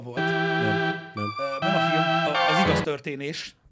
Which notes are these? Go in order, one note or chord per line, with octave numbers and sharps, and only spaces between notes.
E3 G4
D6
E3 E5 G5
C5 F5 G5 A5 C#6 D6
F2 D3 D#3 G#3 B4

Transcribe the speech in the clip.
volt, nem, nem, nem a film, az igaz történés,